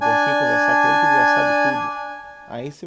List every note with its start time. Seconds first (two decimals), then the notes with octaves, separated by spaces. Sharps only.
0.01 D4 G#5